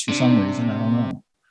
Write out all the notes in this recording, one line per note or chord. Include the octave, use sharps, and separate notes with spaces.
C3 D4
D#4
D4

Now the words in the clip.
for some reason. I don't know,